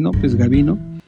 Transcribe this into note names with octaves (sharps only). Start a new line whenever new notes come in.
G2
E3